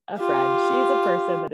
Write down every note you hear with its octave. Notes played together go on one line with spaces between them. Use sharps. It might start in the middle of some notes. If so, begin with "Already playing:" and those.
F4 G4